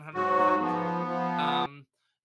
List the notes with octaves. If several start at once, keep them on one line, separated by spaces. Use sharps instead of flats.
G#2 F#3 F#4
F3 B3
F3